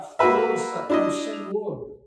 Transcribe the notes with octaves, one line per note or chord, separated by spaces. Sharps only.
A#3 F#4 A#4 B4 E5
D4 E4 D#5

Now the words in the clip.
força é o Senhor.